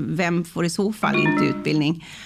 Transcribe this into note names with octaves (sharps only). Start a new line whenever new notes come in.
G#3
F4
D4
G3